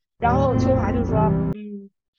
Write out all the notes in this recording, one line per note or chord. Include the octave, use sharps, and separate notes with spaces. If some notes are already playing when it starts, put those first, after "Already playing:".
D#2 A2 D#3 G3
F#1 B1 A#2 A3 C4
G#1 C3 E3 G3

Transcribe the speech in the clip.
然后秋华就说，嗯，